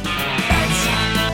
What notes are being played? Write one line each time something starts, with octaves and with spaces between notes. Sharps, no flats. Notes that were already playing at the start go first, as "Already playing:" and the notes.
F3
C#3
C3
A#2
B2
F#3
G3
A3